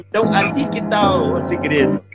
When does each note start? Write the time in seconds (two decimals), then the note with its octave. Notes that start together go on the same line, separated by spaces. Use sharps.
0.22 A#1 G#2 E3
1.01 F#1 F2 D3 F#3
1.80 D3 G3 C4 D#4